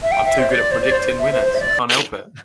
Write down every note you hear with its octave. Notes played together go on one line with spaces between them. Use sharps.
E5
G5
E5
C5
D5
C5
D5
C5
E5
C5
C5
E5
D5